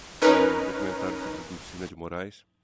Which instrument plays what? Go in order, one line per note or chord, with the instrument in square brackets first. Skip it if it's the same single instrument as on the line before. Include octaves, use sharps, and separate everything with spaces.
[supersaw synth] C#4 D#4 A#4 B4